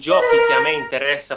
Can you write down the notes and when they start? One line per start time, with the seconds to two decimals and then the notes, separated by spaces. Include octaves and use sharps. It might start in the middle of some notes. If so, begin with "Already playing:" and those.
0.11 D#5
0.19 B4
0.28 A#4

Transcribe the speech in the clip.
giochi che a me interessa